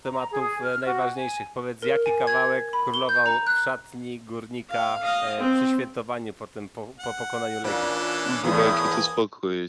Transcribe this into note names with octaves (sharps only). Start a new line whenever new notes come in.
A#5
G#4
F6
F#4
G#5
A#4
G#5
G#6
B5
G7
G6
A#5
F#6
F5
D#5 F5
C4
F#5
A#2 E3 C#4 D4
E2 A2 A#3 G#5 D#6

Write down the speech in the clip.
tematów e, najważniejszych. Powiedz, jaki kawałek królował w szatni Górnika przy świętowaniu po, tym, po, po pokonaniu Legii? No chyba jaki tu spokój